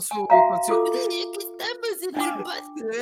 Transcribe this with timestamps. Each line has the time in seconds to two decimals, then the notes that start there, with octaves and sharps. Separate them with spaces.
0.11 G#5
0.30 F#4 E5 F5 A#5
0.69 F4 A4 D6
2.17 D4 G5 D6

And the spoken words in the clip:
su, con su "Ay, aquí estamos en el.